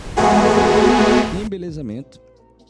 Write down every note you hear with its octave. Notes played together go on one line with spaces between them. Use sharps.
G#3 A3 B3 F#4 G#4